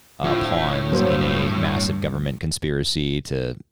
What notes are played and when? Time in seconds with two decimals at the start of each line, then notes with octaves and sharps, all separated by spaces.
0.24 A2 D3 F3 E4
0.92 G2 F#3 A#3 C5